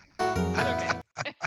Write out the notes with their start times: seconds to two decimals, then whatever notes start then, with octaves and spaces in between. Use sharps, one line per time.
0.19 A2 F#3 F#4
0.36 F2 F#3 G#4 A#4
0.57 A1 B3 B4 E5